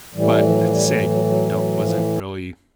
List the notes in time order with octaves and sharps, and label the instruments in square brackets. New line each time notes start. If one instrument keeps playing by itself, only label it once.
[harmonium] A2 E3 G3
F3
F#3
F3
G3
F#3
F#3
F#3
F#3
F#3
F3